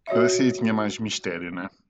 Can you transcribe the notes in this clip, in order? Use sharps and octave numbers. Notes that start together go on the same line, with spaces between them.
F#4 C#5 D#5 E5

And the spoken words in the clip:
A série tinha mais mistério, né?